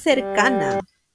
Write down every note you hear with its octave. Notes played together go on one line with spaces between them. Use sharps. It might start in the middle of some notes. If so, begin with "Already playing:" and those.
G3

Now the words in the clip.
cercana.